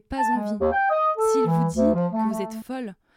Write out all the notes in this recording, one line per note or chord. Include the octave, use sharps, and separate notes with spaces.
A5
G#3
D#2
G5
D#5
A4
E3
D2
F3
A3
A3